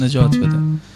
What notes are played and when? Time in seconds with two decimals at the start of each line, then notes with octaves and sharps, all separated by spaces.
0.20 D3
0.32 B3
0.44 D#3